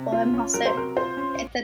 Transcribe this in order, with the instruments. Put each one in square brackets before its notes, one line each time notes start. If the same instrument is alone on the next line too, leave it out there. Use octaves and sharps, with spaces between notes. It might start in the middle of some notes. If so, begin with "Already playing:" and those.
Already playing: [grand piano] C3
F4
C#4
[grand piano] F#3 [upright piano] A#4
[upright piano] C5
[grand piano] C3 [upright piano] A#4
[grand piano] F4 [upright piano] C5
[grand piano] C#4